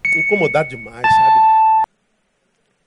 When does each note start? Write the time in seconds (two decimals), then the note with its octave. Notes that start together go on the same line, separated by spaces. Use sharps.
0.05 C#7
1.04 A5